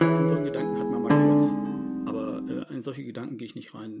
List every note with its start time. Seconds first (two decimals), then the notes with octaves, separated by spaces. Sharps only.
0.01 E3 E4 G#4 C#5
0.56 G#3 B3 E4 G#4
1.10 D3 G#3 C4 D#4
1.65 F#3 A3 C4 D#4 G4